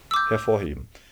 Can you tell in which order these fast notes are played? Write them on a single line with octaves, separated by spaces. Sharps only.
E6 D6 G6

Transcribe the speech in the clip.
hervorheben.